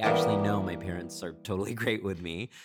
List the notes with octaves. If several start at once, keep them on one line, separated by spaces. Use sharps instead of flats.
E3 G3 A#3 B3